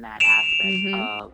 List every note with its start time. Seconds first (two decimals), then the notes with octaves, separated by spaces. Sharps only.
0.20 D7 E7 F7